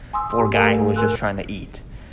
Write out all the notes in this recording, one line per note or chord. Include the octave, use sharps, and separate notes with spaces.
G#5 C6 D#6 E6
G#2 G4
A3 A4 A#4 F5 G#5
A#4 G#5 C6 E6 F#6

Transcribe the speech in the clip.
poor guy who was just trying to eat.